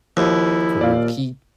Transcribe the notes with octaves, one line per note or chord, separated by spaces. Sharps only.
D#2 F3 E4
A#2 D5 F5